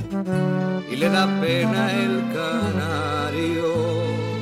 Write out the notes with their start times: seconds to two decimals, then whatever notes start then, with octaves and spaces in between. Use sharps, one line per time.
0.10 G3
0.25 F#3
1.01 G3
1.61 A3
1.76 A3
1.91 A#3
2.51 A#3
2.61 G#3
2.71 F#3